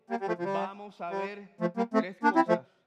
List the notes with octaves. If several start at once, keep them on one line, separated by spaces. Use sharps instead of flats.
G3 A#3
G3
F3 A3
F3
G3
G3
F3 A3
G3 A#3
A3 C4
A#3 D4
C4 E4
F3 A3